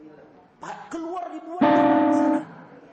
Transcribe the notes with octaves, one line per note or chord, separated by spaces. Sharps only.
C4 C#4 D#4 D5 F5 A5